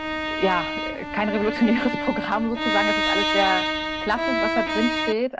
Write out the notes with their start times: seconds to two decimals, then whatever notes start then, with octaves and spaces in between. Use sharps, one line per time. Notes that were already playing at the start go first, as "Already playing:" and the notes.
Already playing: D#4
0.99 D4
2.58 D#4
4.16 E4
4.69 D#4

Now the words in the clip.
ja, kein revolutionäres Programm sozusagen. Es ist alles sehr klassisch, was da drin steht.